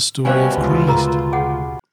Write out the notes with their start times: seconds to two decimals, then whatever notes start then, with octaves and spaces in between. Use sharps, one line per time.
0.25 B2 G3 C#4 C5 E5 F5 G#5
0.57 D2 C#3 G#3 F4
0.87 G#4 A#4 A#5
1.33 G#4 F#5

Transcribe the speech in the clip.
story of Christ.